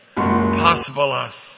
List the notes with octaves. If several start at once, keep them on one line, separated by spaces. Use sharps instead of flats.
F#1 C#2 F#4 C6 C#6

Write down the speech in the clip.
possible us,